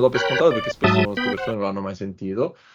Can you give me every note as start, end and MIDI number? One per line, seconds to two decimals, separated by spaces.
0.15 0.40 70
0.15 0.40 73
0.15 0.40 79
0.15 0.40 83
0.15 0.40 90
0.51 0.71 74
0.84 1.05 44
0.84 1.05 54
0.84 1.05 76
0.84 1.05 81
0.84 1.05 87
1.17 1.33 59
1.17 1.33 79
1.17 1.33 83
1.37 1.51 72
1.37 1.51 78